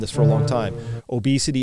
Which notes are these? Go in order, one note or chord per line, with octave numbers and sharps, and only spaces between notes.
A#2 D3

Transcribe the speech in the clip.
this for a long time. Obesity